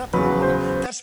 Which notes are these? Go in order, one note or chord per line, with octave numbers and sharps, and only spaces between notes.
E2 C#3 F#3 B4
C5